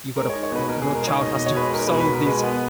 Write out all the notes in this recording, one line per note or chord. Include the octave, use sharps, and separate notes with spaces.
G#3 A#4
D#4 C#5
C#5
B2 B4
B2 A#4
G#4
G#3
A#4
D#4 C#5
B2 D#5
B2 D#5
C#5
G#3 B4
D#4 A#4
B2 B4
B4
B2 A#4
G#3 B4
B3